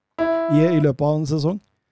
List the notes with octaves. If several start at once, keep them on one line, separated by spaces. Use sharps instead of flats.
E4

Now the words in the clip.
i, i løpet av en sesong.